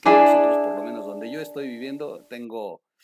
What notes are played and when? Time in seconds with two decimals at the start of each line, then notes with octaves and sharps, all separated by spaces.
0.05 D4 E4 G#4 D5